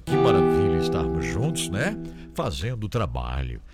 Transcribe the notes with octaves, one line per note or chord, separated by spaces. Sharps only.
E3 B3 G4